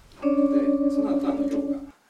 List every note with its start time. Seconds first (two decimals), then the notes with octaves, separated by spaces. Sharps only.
0.22 C#4 D4 C#5 D5